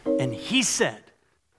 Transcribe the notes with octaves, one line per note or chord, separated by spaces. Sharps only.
C4 D#4 A#4 C#5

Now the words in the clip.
And he said